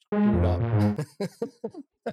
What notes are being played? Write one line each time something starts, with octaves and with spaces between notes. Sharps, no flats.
G#3
F2
A#2
G#2